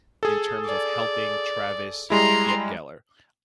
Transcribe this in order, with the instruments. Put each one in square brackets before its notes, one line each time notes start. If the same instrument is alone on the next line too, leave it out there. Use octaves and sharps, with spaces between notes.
[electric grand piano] G#4 A4
[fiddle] D5
[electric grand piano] G3 G#3 E4 [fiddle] A#5 C6